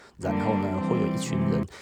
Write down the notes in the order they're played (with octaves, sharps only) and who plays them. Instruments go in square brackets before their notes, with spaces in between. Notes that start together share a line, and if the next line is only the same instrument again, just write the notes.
[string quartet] D3 G3 A#3 D4
E3 G3 C4
C3 E3 G#3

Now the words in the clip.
然后呢，会有一群人